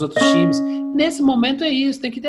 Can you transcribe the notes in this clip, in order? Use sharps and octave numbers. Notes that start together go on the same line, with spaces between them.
C#4 D#5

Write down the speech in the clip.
outros times. Nesse momento é isso, tem que ter